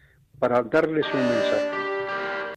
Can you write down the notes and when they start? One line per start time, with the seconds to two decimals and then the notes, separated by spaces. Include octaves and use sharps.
1.03 D4 G4 D#5
1.73 G3 G4
2.08 G4 A#4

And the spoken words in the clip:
para darles un mensaje.